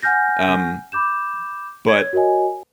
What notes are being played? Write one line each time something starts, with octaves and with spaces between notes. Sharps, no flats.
F#5 G#5 F6 G6 A#6
B5 D6 G6 E7
C#5 G#6
F#4 A#4 C#5 D#5 G#5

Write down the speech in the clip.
Um, but